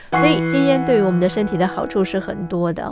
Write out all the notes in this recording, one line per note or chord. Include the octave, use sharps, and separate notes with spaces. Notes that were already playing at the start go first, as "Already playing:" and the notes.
E3 F#5 C#6 C7